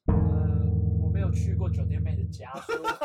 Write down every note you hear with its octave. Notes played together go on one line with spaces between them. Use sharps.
E2 G#2 D3 D#3